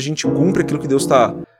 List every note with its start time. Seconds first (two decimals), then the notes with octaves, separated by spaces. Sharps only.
0.24 C#2 C#3 E3 A#3
0.99 E2 D3 F3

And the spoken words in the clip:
gente cumpre aquilo que Deus está